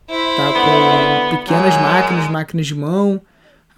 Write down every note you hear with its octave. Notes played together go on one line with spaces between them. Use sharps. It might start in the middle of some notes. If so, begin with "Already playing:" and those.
E4 C5 E5
D3 B3
A#2 F#3 G#3 G#5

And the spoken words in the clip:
Tá com pequenas máquinas, máquinas de mão.